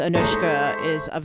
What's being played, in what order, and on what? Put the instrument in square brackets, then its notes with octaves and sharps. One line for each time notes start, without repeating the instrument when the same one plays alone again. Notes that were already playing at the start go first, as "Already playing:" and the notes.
[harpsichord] A2 [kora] G#3 D#4 [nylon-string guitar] A4 [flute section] C5 E5 C#6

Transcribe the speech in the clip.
Anushka is of